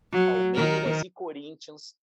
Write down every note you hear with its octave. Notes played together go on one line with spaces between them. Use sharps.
F#3
D#3 A#4